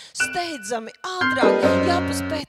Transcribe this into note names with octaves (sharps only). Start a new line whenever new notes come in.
F#6 D7 E7
C6 F6 G6 C7
G3 A#3 A4 B4 D#5
F#2 C5 D#5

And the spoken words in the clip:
steidzami, ātrāk, jāpaspēj